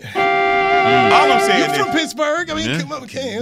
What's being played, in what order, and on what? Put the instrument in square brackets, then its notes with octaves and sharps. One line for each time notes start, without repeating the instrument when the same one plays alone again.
[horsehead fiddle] G4 F5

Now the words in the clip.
Mm. All I'm saying is You is, from Pittsburgh? I mean, come on, okay.